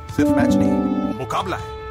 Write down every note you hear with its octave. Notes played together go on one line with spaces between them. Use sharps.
D4
C#4
B3
G3
C4